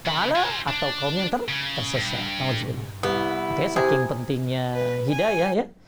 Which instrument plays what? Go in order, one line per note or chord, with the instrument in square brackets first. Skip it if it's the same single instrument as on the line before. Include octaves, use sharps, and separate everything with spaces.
[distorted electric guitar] C#3 B5
C5 G#5
D4
C#3
G2
[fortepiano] C2 G3 [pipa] B3 [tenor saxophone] E4
[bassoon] C3 [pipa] G#4
[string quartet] B4
G#5